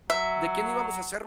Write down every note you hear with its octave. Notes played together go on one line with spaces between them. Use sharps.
F#3 E5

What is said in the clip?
de quién íbamos a ser